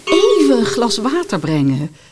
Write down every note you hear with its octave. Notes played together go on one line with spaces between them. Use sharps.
G4 G#4 C6 C#6 C#7 D#7